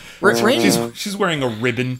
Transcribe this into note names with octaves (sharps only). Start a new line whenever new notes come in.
A#2
A#2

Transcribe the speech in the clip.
Ra- Randi She's she's wearing a ribbon.